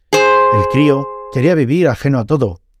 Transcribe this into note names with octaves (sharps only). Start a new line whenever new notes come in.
G#4 C5